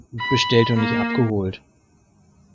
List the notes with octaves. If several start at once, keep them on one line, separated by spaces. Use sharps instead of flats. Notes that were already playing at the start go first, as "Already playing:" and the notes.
B5
A#3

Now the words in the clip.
bestellt und nicht abgeholt.